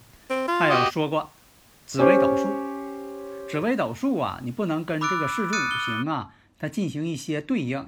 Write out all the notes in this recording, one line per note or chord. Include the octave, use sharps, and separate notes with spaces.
C4
F4
F#4 G4 D#5
C#4 G4 C5 C#5
B5 D6 E6 F#6 A6 D7
D#6 F6 F#6 A6 C#7 D#7
G7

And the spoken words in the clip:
还有说过。紫微斗数，紫微斗数啊，你不能跟这个四柱五行啊，它进行一些对应。